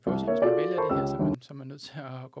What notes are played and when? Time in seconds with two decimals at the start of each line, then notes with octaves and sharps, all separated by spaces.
0.07 C2
0.27 A#3 C#5 E5
0.42 F4 F#4 G#4 A4 D5
0.77 A4 A#4 C5 A5 B5 C#6
0.89 C#2 G4 C#5 E6
1.19 G1 D#2